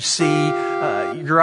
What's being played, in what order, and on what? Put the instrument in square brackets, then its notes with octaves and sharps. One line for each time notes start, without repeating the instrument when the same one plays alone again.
[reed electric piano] F4 [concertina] G4 F5